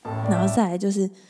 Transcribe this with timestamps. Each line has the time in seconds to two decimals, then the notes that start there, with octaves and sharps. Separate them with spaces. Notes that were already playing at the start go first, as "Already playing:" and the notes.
0.05 A1 A2 A3 A5
0.25 D5
0.34 E5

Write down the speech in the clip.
然后再来就是。